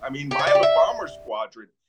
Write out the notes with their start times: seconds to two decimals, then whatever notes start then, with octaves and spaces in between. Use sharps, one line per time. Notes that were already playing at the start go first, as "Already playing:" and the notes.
0.31 G4
0.39 C#5
0.47 D5
0.55 G4
0.63 E5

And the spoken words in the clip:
I mean, I have a bomber squadron